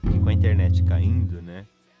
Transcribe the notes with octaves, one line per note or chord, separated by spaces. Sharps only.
F2 G#2